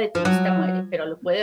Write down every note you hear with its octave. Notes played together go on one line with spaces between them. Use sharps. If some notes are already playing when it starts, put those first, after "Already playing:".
F3
F#3